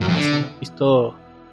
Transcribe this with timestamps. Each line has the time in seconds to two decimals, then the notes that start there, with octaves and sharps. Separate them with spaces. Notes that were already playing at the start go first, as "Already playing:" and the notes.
0.01 F#2
0.08 F2
0.15 D3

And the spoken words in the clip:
si no he visto